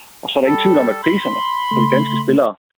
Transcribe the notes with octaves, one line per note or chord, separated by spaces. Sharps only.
G3 A4
B5 C6
C#3 A3